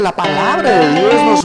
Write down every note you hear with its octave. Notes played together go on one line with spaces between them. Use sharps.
G3
B3
C4
C4
D4